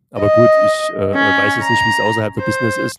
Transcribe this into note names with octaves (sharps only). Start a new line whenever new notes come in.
D#5
C#4
A#5
C5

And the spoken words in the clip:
Aber gut, ich äh, weiß es nicht, wie es außerhalb der Business ist.